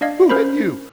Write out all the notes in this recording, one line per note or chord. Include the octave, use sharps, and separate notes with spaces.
D4 D5 D#5 F5 G#6
C#4 A#4 C5 B5